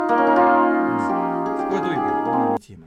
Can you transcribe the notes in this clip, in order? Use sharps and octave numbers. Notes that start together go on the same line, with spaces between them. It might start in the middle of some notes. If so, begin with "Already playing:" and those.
Already playing: D#4 F4
A#3
C#4
D#4
F4
G4
G#4
G4
G#4
G#4
G4
G#4
A#3
C4